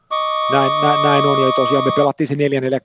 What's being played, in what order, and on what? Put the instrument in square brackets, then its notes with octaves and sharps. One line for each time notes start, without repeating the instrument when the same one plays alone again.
[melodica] D#5 C#6 D6